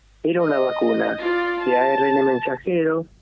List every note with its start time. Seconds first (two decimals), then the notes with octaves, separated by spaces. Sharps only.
0.41 D#5
1.18 F4 D5
1.59 A5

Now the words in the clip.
era una vacuna de ARN mensajero,